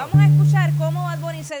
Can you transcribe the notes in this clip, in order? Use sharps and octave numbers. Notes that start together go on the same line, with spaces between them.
D3